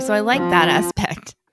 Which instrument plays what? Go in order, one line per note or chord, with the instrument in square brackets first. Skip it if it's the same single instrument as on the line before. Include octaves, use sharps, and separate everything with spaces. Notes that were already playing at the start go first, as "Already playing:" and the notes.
Already playing: [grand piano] C4
[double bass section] F3 [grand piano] C4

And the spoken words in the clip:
So I like that aspect.